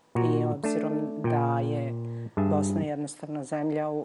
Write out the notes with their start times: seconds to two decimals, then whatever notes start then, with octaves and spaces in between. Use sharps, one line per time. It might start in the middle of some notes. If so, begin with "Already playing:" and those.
0.15 A#2 F#4 A#5
0.64 A3 D4 A5
1.24 A#2 G5
2.37 G2 G#4 E5 A5